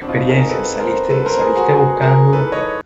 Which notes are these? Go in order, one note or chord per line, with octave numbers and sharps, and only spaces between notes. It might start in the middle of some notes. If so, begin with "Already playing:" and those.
Already playing: E2 B2 C4 D4
D#4 F4
G#4 A#4
A4 B4
A#4 C5
F#2 D3 A4 B4
A#4 C5
G#4 A#4
F#4 G#4
F#4 G#4
G#4 A#4
G#2 E3 A4 B4
C#5 D#5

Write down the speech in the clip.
experiencia, saliste, saliste buscando